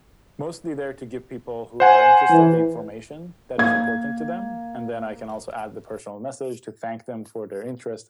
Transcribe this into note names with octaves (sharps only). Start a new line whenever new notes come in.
C5 F#5 G#5
E3
A#3 G#6